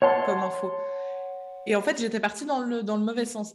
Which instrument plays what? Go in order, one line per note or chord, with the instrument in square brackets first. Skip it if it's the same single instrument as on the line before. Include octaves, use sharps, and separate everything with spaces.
[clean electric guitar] C#5 F#5 A5 C6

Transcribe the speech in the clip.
comme info. Et en fait, j'étais partie dans le, dans le mauvais sens.